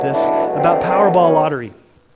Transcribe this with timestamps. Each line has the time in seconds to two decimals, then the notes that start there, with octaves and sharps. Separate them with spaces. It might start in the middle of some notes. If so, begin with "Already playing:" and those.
Already playing: C#2 B2 F#3 A3
0.10 D4 E4
0.56 C4 D4
0.86 C4 D4
1.17 B3 C#4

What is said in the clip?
this about Powerball lottery.